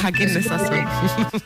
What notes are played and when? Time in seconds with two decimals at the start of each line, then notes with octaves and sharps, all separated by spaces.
0.14 C3 A3 A6 E7
0.47 D4
0.86 B1 A3 C#5